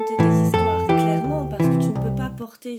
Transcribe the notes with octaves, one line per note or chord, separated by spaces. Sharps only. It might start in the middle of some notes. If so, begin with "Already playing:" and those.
Already playing: A4
A2 E3
F2 A4
E3 G4
D2
C3 E3
C2